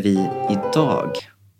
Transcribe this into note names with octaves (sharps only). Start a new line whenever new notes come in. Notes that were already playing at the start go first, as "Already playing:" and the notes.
C3 G4
G4
D2
B4
F#2 B4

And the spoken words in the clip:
vi idag